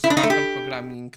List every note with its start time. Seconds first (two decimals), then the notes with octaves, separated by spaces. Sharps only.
0.04 E4
0.10 D4
0.17 D#4
0.23 A3
0.30 G4